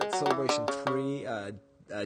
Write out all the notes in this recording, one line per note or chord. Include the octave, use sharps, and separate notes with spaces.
G#3
F#3
F#3
E3
D3
C#3
C#3